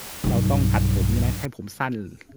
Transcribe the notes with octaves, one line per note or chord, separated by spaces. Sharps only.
B1 G2